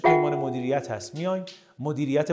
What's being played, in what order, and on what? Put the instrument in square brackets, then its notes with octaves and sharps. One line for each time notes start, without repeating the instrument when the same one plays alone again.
[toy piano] F4 G#4 E5 F#5 G5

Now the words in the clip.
پیمان مدیریت هست. میایم مدیریت